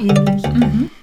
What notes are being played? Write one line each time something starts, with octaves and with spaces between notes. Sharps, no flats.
D3
D5
G3
D2
D2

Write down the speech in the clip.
so ähnlich. Mhm.